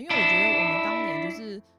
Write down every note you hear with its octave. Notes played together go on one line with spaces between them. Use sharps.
D4 E4